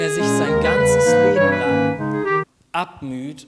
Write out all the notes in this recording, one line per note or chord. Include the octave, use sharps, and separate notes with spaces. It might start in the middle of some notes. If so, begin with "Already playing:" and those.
Already playing: G#4
A#2 G#3 C#4
D#2 D#3 G#3 A#4
B4
E2 C#3 G3 B4
G#2 E3 A#3 D#4
G2 E3 G3 C#5
B4
G#2 D#3 A#3 C#4
C#3 G#3 D#4
G#4
D#3 G4